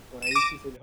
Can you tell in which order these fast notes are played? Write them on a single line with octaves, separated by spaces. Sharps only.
E7 D#7 A#6 D6